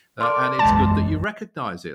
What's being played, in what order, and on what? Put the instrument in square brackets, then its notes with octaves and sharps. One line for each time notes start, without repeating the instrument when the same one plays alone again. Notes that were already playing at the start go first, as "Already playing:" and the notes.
[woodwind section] A4 A#4 D5 [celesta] C6 D6
[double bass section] F#1 B1 E2 [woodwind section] G#3 [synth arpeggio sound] A5